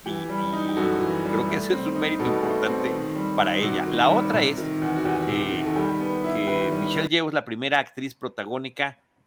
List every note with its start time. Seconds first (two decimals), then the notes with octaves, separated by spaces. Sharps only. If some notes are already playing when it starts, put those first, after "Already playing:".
0.06 E3 G4
0.29 G3
0.53 D#4
0.68 G4
0.76 F#2 F#4 A4
1.00 E3
1.24 G3
1.48 A3
1.72 C4
1.95 D#4
2.19 B2 F#4 A4
2.44 A3
2.66 C4
2.91 D#3
3.15 G3
3.38 D#4
3.62 C3 F#4
3.86 D#3
4.10 G3
4.33 C3
4.58 D#3
4.82 E2
4.96 F#4
5.05 E2 G4
5.29 C3
5.52 D#3
5.66 A4
5.76 G3 G4
6.00 B3
6.24 E4
6.47 D#3 G4 B4
6.71 G3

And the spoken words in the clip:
Y, creo que ese es un mérito importante para ella. La otra es eh, que Michelle Yeoh es la primera actriz protagónica